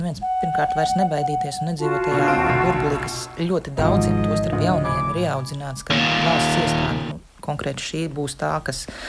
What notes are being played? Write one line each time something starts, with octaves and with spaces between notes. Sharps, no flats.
F#5
F4 F#4 A5
B2 D3
C4 D7
F1 B1
G#1 G#2 B2 E3 F3 D#5
D2 A2 F3 D#5
G#5 B5 D6 G#6
D#2 A#2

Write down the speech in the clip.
Nu, viens, pirmkārt, vairs nebaidīties un nedzīvot tajā burbulī, kas ļoti daudziem, tostarp jaunajiem, ir ieaudzināts, ka valsts iestāde nu, konkrēti šī būs tā, kas,